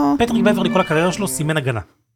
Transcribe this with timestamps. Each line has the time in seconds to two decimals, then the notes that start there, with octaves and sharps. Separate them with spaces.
0.22 D#2
0.64 D5
1.13 C3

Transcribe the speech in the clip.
פט- פטריק בברלי כל הקריירה שלו סימן הגנה.